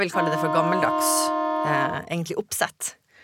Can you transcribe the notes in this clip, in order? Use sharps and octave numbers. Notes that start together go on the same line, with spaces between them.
D#4 F4